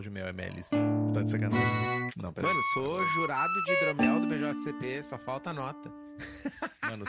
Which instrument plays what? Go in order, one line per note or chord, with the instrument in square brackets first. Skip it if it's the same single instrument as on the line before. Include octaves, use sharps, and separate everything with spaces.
[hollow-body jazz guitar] A2 D4
[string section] B2 F#4 B6
[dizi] C#6
C#6
E6
C#5
[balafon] A#3 [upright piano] D4 E7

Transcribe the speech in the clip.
de mel é melis. Tu tá de sacanagem, né? Não, peraí. Mano, sou jurado de hidromel do BJCP, só falta nota. Mano,